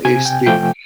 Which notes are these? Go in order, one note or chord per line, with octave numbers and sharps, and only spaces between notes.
C3 G#5
G5
F3 A3 G5